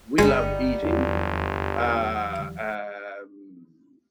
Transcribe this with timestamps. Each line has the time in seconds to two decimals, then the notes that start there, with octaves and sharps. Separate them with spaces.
0.18 G1 D3 G3 G#3 B3 D#4 G#5 C#7
0.83 G1 E2 E3 F#3